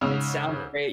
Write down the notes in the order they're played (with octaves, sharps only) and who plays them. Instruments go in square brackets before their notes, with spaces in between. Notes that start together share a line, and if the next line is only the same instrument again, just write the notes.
[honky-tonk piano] G#2 C#3 E6 F7